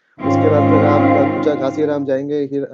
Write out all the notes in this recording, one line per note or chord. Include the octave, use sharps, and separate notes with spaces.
G#2 D#3 C4 C#4 F4 F5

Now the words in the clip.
उसके बाद फिर आप कुचा घासी राम जाएँगे